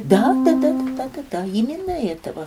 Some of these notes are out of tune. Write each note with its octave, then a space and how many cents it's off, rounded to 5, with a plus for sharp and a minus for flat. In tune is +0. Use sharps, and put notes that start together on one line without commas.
C4 -10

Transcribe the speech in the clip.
Они, да, да, да, да, да, да, именно этого.